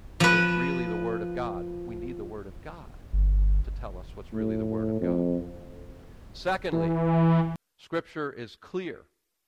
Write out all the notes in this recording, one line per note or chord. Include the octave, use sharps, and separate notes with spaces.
F3 B4
G1
A2
F2
E3